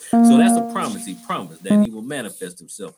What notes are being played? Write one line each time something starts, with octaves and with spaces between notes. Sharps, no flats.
A#3
G#3